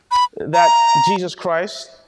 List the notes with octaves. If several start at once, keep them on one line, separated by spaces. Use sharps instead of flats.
B5
A#5